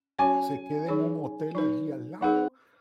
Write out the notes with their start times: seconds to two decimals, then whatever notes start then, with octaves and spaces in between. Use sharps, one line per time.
0.19 F#3 C#4 F#4 C#5 G#5
0.87 F#3 D#4 G#4 C#5
1.55 F#3 D#4 B4
2.21 F#3 D#4 G#4 B4 F#5